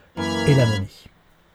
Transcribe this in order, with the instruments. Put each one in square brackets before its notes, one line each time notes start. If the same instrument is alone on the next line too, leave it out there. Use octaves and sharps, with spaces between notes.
[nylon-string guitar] F#2 [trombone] E3 [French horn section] A#3 [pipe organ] B5 F6 G#6